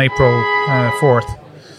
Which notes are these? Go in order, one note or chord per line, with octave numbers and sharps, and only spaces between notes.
G#4 B5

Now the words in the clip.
April uh, fourth